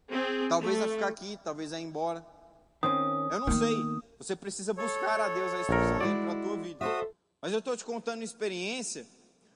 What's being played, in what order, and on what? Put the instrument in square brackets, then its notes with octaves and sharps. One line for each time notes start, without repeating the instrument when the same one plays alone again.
[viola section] C4 G#4
A3
[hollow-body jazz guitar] D#3 C4 C#4 [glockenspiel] D#6
[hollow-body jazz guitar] D#3 [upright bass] A#3 B3
[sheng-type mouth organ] A4 C#5
[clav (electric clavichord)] A#1 A#4
[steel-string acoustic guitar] G#3 E4 F#4 [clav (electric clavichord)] D5
[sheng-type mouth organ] F#4 D#6 [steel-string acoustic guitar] A4 C5 E5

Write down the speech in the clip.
Talvez a ficar aqui, talvez a ir embora. Eu não sei. Você precisa buscar a Deus a instrução dele para a tua vida. Mas eu estou te contando experiência